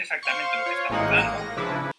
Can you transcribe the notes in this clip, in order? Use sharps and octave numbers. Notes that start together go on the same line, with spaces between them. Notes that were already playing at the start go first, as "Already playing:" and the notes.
C5 F5 C6 C#6
F4 C#5
A1 A2 G#3 A#3 D#4 F#5
A#3 C#7 D#7
A#6
C#3 F3 D4 E4 B4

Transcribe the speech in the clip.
exactamente lo que estamos dando,